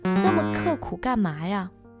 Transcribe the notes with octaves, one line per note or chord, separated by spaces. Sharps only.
F#3
G3
G#2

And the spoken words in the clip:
那么刻苦干嘛呀？